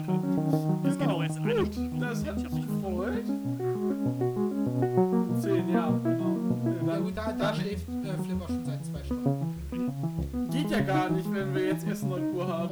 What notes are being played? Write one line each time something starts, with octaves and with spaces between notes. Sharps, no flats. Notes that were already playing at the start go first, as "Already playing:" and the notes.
Already playing: D#3
F#3
C#4
D#3
D#3
F#3
C#4
D#3
D#3
D#3
G#3
D#2
B3
D#3
G#3
D#2
B3
D#3
G#3
D#2
B3
G#3
C#4
B2
F#4
G#3
C#4
B2
F#4
G#3
C#4
B2
F#4
F#3
A#3
B2
E4
F#3
A#3
B2
E4
F#3
A#3
B2
E4
D#3
F#3
E2
B3
D#3
F#3
E2
B3
D#3
F#3
E2
B3
C#3
E3
C#2
B3
C#3
E3
C#2
B3
C#3
E3
C#2
B3
E3
G#3
C#3
D#4
E3
G#3
C#3
D#4
E3
G#3
C#3
D#4
C#3
F#3